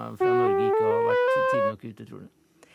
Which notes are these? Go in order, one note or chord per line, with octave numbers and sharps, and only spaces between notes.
F#4
G4
A4
A#4
B4
C5
C#5